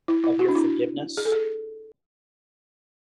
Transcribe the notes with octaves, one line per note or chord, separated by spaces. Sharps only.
E4
E4
F#4
D4
E4
G#4
A4
G#4